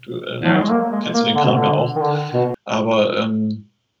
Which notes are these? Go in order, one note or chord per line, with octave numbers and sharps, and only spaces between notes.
F3
F#3
G#3
A#3
G#3
A#3
D3
B2
D3
D#3
D3
B2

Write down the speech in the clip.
Du äh, ja. kennst du den Kram ja auch. Aber ähm,